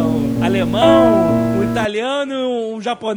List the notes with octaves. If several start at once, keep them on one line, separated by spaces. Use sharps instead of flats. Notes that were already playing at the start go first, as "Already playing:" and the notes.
Already playing: A#2 C#4
A#2
A#2 E4 E5
A#2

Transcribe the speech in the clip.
Um alemão, um italiano e um japonês,